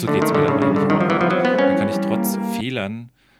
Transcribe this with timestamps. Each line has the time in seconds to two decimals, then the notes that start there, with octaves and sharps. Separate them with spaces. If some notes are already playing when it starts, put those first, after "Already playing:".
0.08 D3 A3
0.22 D#3
0.28 A2
0.35 D3
0.48 G2 C#3
0.62 C#3
0.70 G3
0.76 D3
0.90 D#3 F#3
1.01 F3
1.10 E3 B3
1.21 F3
1.31 F#3 C4
1.45 B3
1.52 G3
1.59 C#4
1.73 E3
1.92 G3
2.14 A#3
2.34 A#3